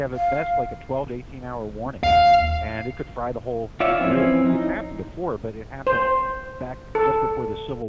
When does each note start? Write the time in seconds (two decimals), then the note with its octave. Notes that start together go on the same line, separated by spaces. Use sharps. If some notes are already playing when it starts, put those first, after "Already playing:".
0.16 F5
2.03 D#2 F5
3.80 F4 C#5 D5 E5
4.00 E3 F3 C4 C#4 E4
4.46 D#4
5.87 C5
6.95 A4